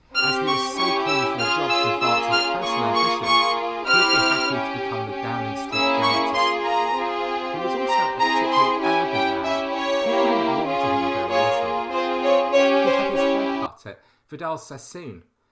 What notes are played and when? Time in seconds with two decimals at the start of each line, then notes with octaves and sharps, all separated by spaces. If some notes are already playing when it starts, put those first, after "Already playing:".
0.15 C4 G4 F6
0.47 C#6
0.77 C#4 E4 G4 C#6
1.07 E6
1.39 C#4 F4 G#4 F6
1.70 E6
2.01 A#3 C#4 F4 G#4 E6
2.32 F6
2.63 A#3 F4 G#4 C#6
2.94 C#6
3.24 A#3 F4 G#4 C#6
3.87 C4 E4 G4 F6
4.49 C#4 G4
5.11 C#4 G4
5.72 A#3 C#4 E4 G#4 E6
6.03 C#6
6.34 A#3 F4 G#4 C6
6.65 A#5
6.96 C4 F4 G#4
7.58 C4 G4
7.89 A#5
8.20 C4 E4 G#4 A#5
8.51 C6
8.82 C#4 E4 G4 G#5
9.13 G5
9.44 C#4 E4 G4 E5
9.75 C#5
10.06 A#3 E4 G4
10.67 C#4 F4 G#4
11.30 A#3 F4 G#4 C#5
11.92 C4 F4 G#4 C5
12.23 C#5
12.53 C#4 G4 C#5
12.85 C5
13.15 C#4 E4 G4 C#5